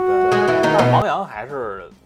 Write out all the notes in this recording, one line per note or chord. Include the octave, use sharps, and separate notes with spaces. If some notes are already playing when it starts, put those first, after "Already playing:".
Already playing: F#4
G#3 G#4
E3 E4
D#3 D#4
B2 B3